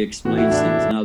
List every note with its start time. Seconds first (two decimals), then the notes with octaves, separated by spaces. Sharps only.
0.25 A2 E3 F#4
0.37 E4
0.51 D4
0.64 E4